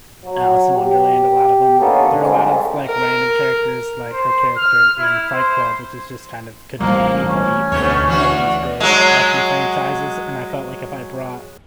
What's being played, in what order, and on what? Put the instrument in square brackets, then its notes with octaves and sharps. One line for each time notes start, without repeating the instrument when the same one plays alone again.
[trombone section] F#3
G4
D3 A#3 B3 C#4 D#4 A4
C2 F2 G#2
[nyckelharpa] A#4
[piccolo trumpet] C5
F6
E4
C5
[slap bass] A1 G3 [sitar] F3 [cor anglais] A#3
[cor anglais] C#4
[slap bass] D2 [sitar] B2 A3 C#5
[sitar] E3 D4 F#4
F#3 G#3